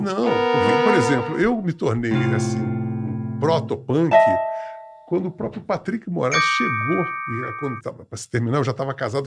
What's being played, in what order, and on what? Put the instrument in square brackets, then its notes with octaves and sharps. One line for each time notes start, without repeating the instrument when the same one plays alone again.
[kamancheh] B3 A#4
[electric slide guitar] A2 C3 F4
[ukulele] D#5 E5 A5
[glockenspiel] D6 D#6 G6 A#6 C#7 D7